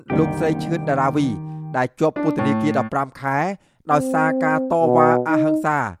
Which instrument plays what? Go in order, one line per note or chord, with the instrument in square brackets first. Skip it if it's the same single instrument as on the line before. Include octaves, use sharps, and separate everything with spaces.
[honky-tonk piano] F#1 C2 D3 [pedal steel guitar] D#3 G4
[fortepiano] D4
A2
[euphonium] C4
B2
D#4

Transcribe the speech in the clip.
លោកស្រីឈឿនដារាវី ដែលជាប់ពន្ធនាគារ15ខែ ដោយសារការតវ៉ាអហិង្សា